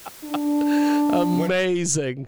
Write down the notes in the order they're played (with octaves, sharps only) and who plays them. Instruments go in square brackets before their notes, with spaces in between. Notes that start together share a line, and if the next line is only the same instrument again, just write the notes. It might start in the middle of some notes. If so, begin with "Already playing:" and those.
[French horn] D4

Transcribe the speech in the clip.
amazing.